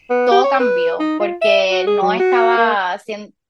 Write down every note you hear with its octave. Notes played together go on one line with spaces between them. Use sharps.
B3
G4
C#5
B4
D#4
F4
E5
F#4
G#4
F#3
F#4
A#3